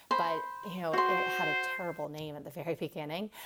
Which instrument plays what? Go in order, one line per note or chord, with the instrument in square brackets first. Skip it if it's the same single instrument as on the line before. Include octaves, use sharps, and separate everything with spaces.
[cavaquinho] C5 B5
[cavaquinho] F#4 C6 [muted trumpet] C5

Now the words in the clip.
but you know it had a terrible name at the very beginning.